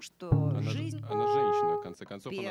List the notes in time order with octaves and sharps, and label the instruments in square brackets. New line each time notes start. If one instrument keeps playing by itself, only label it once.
[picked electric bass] A2 D3 C#4
[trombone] G#4